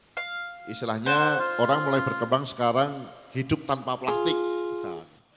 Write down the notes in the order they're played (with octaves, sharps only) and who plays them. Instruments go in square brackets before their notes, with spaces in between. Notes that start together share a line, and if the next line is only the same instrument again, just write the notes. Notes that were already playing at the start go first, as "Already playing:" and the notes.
[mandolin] F5
[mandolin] C5 [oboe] F#5
[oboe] F4
[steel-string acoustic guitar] F4 [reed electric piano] G#4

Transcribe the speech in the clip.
Istilahnya orang mulai berkembang sekarang hidup tanpa plastik. Nah,